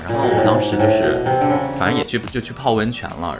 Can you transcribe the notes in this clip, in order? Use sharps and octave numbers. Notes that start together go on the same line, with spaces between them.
A#2
B2
A#2
A2
G#2
G#2
A2
B2
C3
D3
C#3
D3